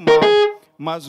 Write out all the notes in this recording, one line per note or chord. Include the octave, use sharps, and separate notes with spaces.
A#4
G#4